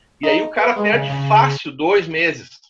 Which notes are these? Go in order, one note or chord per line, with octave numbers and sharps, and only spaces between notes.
D#4
B3
G#3
C#3
C#3